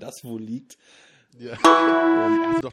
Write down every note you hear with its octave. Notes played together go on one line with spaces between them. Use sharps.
E3 F#3 E4 F#4